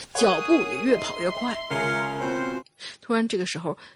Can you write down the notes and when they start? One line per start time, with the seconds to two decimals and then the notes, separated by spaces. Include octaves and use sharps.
0.15 G#4 A#4 C#5 F#5 D#6
0.89 D#4 E5 C6
1.71 C#2 C#4 F4 G#4 A#4
2.20 B2 C4 C#4 F4 C5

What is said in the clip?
脚步也越跑越快。突然，这个时候